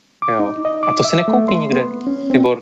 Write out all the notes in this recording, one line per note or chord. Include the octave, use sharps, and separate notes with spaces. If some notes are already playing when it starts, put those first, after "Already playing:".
D6
D#4
D#5
D6
E5
A3
C6
B3
C#4
C4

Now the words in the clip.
Jo. A to si nekoupí nikde, Tibor.